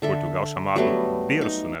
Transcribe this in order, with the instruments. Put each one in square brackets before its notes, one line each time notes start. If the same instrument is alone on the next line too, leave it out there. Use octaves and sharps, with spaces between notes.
[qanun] D3 A4 E5
F#3 G3 A3 B3
D#4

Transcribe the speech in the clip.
Portugal chamado Berço, né?